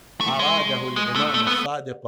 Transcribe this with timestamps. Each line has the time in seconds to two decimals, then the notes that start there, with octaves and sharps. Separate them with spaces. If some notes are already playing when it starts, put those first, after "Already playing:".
0.21 A3
0.39 G#3
0.96 G#3
1.15 A3
1.34 A3
1.47 B3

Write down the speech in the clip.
أراده الإمام الصادق